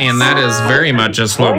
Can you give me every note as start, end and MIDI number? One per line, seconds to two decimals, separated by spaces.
0.06 0.16 86
0.21 0.40 60
0.21 0.40 62
0.21 0.40 66
0.21 0.87 73
0.43 0.76 68
0.43 0.76 75
0.43 0.76 89